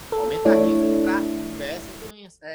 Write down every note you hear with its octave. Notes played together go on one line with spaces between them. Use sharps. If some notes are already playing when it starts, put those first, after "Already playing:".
A4
A3 D4 E4 C#5